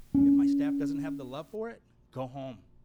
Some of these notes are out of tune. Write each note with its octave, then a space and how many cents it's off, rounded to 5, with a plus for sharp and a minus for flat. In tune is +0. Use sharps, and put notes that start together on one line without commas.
C#4 +30